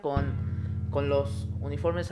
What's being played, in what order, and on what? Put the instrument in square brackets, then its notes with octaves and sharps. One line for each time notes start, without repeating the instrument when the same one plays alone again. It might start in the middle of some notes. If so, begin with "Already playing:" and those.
[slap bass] F2 G#2 B2 D#3